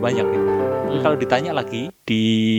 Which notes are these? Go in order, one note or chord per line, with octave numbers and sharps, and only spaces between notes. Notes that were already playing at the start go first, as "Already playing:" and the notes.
Already playing: G2 G3 A#4
G3 A#4
A4
G2 G4
A4
C3 C5
A4
G3